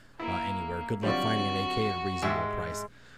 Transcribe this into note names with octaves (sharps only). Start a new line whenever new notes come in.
A#3 E4
D3 F#3 G3 C4 F4 F#4 D5
G#2 G#3 G4 E5 E6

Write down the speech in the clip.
uh, anywhere. Good luck finding an AK at a reasonable price.